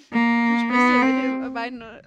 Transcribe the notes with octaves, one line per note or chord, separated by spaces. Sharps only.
A#3
B3
C4